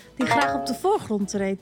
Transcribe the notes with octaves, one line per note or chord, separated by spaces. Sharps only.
D#3
A#3
C#3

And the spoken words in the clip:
die graag op de voorgrond treedt.